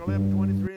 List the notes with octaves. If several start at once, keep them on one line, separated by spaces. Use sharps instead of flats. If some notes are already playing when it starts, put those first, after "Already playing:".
G2